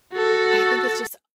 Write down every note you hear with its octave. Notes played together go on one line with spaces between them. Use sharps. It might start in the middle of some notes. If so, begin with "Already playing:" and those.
F#4 A4